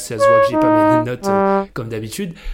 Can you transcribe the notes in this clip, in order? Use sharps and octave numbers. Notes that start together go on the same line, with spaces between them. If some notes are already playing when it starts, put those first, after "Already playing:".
C#5
D#4
G3